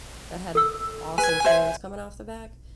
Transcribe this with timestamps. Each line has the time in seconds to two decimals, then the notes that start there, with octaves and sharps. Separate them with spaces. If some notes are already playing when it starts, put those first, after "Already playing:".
0.55 A4 E6
1.18 B4 G#5
1.45 C5 E5